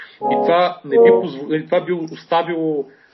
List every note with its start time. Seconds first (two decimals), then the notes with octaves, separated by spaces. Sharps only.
0.22 C#3 G#3 B3 G#4
0.93 A#2 F#3 A#3 A#4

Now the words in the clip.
И това не би позвол... Това би оставило